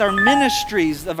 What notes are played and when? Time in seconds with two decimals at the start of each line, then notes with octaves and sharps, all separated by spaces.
0.08 D#6
0.18 A6
0.27 G#5